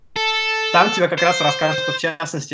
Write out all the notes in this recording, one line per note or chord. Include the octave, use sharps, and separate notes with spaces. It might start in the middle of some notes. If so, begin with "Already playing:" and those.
A4
C5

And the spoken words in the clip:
Там тебе как раз расскажут, что в частности